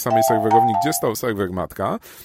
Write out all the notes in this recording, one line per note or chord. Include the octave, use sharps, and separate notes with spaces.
E5 G5
F5 A5
G5 A#5
F5 A5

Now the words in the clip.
samej serwerowni, gdzie stał serwer matka,